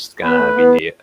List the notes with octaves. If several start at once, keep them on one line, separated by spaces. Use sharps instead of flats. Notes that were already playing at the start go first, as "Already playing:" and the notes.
B3 B4
A3
B3